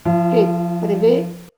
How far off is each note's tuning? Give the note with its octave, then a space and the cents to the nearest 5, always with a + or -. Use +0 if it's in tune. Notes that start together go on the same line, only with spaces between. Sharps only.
F3 +0 F4 -45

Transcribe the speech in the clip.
que prevé